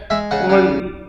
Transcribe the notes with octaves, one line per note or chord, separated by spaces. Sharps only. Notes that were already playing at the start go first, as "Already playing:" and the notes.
G#3 E5
C#3 F#5
C#3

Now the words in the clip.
我们